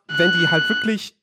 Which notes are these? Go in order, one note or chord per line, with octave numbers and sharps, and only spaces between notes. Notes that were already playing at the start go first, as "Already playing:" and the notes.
F#6